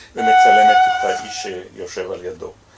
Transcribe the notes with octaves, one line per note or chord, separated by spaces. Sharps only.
F#5